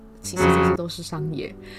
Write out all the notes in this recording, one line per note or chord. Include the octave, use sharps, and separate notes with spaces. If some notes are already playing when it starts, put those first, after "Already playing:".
F2 C#3 F#3